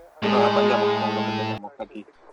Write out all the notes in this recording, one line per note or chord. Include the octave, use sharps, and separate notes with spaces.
A2 G#3